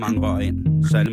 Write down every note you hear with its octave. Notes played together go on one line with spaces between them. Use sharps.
A#3
F1 C4
F1
F1 D#3
D#3